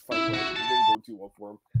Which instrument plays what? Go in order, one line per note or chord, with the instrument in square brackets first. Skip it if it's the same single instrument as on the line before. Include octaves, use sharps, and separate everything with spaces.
[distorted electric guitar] E4
F#4
A5